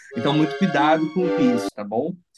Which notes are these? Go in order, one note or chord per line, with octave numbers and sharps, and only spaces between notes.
G#4 C#5 F5 G6
D#4 C#6
D4 G4 B4 F5